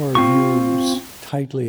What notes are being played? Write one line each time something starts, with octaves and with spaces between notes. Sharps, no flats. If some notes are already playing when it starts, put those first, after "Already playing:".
C4 F4 C#6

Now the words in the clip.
are views tightly